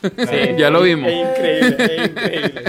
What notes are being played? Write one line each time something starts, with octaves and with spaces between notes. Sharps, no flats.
B3
C4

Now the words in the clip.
Sí, ya lo vimos. Es increíble, es increíble.